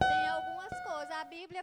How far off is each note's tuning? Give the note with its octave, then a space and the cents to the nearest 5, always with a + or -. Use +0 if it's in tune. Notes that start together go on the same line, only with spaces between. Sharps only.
F#5 +25
F#5 -30